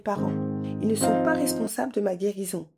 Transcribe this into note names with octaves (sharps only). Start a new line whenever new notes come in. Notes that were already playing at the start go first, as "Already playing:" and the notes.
G#2 D#3 C4
F3 C4 D#4 C5 F5